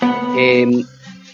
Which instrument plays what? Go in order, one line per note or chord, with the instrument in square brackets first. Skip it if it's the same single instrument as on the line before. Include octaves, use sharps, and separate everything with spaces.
[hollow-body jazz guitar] B3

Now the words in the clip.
Em,